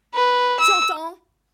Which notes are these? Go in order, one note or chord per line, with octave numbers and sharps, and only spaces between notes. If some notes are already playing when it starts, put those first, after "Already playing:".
B4
E6